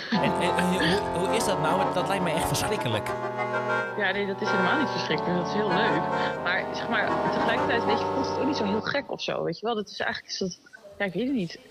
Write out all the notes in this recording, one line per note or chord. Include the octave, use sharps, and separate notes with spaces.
F2 C3 F3 B3
C4
C4
F#2 D3 F#3 B3
B3 C#4
C#4
C4
C4
B3
D4
B3 C#4
B2 G#3 B3 C#4
D4 E4
D#4 F4
F4 G4
F4 G4
F#4 G#4
A#4 C5
A#4 C5
B2 G3
A#4 C5
F#2 D3 F#3 A3
B4 C#5
B4
A#4 C5
A#4 C5
E2 C3 D#3 G#3
E4 F#4
D#4 F4
C#4 D#4
G2 D#3 F#3 C4 D4
B3 C#4